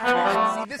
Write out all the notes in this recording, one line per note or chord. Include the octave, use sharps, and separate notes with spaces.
B3
F3
G3
A3